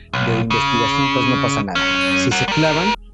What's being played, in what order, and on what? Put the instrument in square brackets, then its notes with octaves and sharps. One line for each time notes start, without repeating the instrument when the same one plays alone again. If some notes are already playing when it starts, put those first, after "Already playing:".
[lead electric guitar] B1
C#3
F#2 C#4
A#4 F#5
G3 A#4